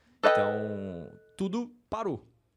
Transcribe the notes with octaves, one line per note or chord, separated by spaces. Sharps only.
A4 B4 D#5 F5 G5